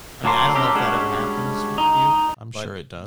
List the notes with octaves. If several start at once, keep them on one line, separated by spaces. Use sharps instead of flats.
D2 F#3 A#3 A5 C6
C#4 D#4 G4 A4 A#4
G3 G#3 C#4 D4 F#4
D#4